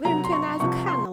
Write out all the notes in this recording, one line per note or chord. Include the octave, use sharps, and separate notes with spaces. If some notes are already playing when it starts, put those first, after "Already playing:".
C2 C3 F#3 A#5
C6
C#6
C2 C3 F3 C#6
C6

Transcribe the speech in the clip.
为什么推荐大家去看呢？